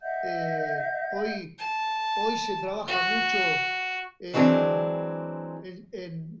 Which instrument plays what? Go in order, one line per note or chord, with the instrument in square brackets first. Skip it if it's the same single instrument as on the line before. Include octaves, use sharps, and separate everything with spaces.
[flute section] D#5 E5 F#5 G6
[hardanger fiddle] A5
F#4
[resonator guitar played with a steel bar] E3 F#3 G#3 C4 D4